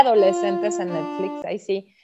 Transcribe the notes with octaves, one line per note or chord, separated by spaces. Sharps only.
F4
D4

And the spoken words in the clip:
adolescentes en Netflix, ahí sí,